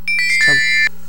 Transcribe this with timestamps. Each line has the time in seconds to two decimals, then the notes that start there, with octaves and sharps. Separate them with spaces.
0.08 D7
0.19 B6
0.30 C7
0.41 A6